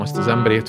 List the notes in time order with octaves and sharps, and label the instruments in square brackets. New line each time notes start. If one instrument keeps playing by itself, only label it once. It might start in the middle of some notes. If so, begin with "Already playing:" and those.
Already playing: [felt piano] D3
[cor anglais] F#3 [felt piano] G3
[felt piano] D2